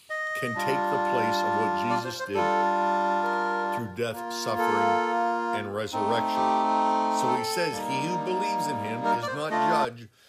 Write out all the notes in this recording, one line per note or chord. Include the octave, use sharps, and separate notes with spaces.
D#5
G3 D4 F4
D5
C5
C5
G3 D4 F4 A4
A#4
A#3 F4
A4
A3 C4 D#4
G4
A4
G3 A#3 D#4
A#4
D5
C5
A3 D4 F4 D#5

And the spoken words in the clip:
can take the place of what Jesus did through death, suffering, and resurrection. So he says, He who believes in him is not judged,